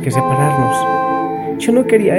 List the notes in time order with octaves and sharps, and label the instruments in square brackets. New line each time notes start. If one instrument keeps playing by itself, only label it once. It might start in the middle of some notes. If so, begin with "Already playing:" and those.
[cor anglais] C5 [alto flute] G5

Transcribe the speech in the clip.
que separarnos. Yo no quería